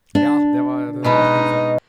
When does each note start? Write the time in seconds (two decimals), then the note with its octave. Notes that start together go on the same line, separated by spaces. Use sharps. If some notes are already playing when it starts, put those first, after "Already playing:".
0.15 D4
1.04 B2 G#3 D#4 B4